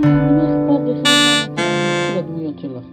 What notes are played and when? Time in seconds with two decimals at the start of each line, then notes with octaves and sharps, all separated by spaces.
0.03 D3 B3
1.05 D4
1.58 F3 G#3